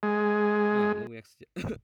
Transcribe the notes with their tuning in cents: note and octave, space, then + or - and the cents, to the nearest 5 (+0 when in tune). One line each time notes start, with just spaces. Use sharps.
G#3 +10